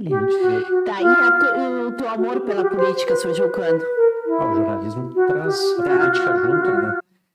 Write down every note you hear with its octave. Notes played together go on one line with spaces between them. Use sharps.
G4
F#4
F#4
F4
F#4
G4
G#4
F#4
G4
C5
B4
B4
B4
A#4
E4
F#4
G4
F4
F#4
F4
F#4
F4
F#4
F4
F#4
F4